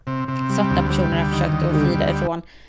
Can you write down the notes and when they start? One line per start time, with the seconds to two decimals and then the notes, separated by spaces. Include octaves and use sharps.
0.07 C3
0.28 C3
0.49 G3
0.70 D2
0.91 G3
1.12 D2
1.33 D#3
1.53 D2
1.74 G3
1.95 D2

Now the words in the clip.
svarta personer har försökt att fly mm. därifrån.